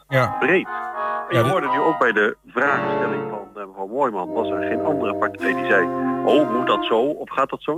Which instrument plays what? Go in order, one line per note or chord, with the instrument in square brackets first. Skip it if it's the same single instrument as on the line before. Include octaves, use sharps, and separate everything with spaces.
[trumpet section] B3 C4 D#4 G#5
A#3 F4 G#4 F#5
A#3 E4 F#4 G#4 D#5 G#5
D5 F#5 D6
D#5 F5 G5 A#5 B5
[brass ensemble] C#2 A2 [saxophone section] C#3 [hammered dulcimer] F#3 A4 [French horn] D4
[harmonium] G2 D#4
[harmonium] C3 [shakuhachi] C4 [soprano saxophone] F4
[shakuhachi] D#4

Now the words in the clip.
Ja. Breed. En je hoorde nu ook bij de vraagstelling van eh, mevrouw Mooijman... was er geen andere partij die zei... oh, moet dat zo of gaat dat zo?